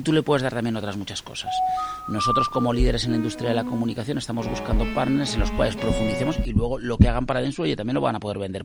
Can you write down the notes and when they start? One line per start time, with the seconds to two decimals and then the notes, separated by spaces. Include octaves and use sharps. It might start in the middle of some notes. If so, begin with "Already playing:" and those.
1.46 F#5
1.77 D#6
2.18 D6
2.60 A#4
3.07 D#4
3.38 B3
4.38 G#2 F#3
4.79 A3 A#3 A4
5.22 G#3 A3
5.77 F2 B2 C#5